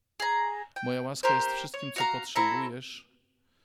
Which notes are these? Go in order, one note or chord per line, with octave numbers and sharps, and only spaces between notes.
G#4 A#5
G5
G4 A#4 C5
C#5
F#4 F5 A#5
C4 E4 A4 A#5